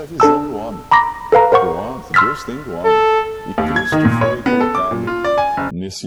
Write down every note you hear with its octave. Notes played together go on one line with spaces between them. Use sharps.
D4 A4 A5 E6
A#5 B5 D6 A#6
A4 B4 F5 A#5
A#4 C5 F#5 C#6
C6 E6 F6 A6 B6
A4
D#2
G#6
D#3
A#2
C#5
B3
A4
D6
A#2
F4
D5
G#5
F#1